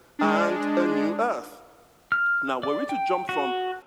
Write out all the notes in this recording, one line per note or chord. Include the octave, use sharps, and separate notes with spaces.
G#3 D4
F6
D5
G5
F#4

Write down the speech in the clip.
and a new earth. Now, were we to jump from